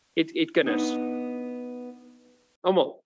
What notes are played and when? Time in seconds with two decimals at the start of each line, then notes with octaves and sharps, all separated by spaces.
0.66 B3 D4 D#4